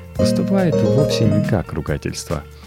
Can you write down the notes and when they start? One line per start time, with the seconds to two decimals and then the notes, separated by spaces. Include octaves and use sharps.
0.19 A#2 G3 A#3 C5 D#5
0.72 A#2 G3 A#3 A#4 C#5
0.85 G#4 C5
0.98 C5 D#5
1.11 A#4 C#5
1.24 C3 D#3 G3 A#3
1.31 D#5